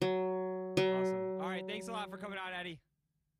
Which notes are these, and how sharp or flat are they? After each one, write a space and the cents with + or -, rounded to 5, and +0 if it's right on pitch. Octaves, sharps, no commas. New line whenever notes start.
F#3 +10
F#3 +30